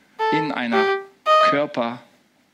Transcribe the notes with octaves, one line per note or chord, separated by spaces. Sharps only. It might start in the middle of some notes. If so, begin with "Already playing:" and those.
A4
G4
D#5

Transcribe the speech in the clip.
in einer Körper,